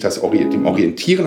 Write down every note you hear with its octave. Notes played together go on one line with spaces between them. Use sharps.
G#3 C#4 E4 G#4 B4
D#3 F#3 B3 D#4